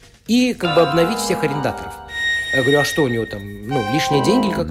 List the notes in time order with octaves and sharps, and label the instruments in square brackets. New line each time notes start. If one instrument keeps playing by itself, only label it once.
[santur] B3 C5 D5 [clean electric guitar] F5 [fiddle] E6
[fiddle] G#3 A#3 [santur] B3 B4 G#5
[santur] G4 A#5 [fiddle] F#5
[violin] A#6
[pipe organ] C5 [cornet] G5
[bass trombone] G#1 [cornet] B5